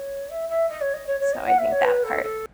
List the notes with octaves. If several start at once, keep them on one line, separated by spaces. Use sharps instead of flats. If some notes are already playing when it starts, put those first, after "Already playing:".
Already playing: C#5
E5
E5
D#5
C#5
D#5
C#5
C#5
D#5
F#5
E5
C#5
B4
A4
A4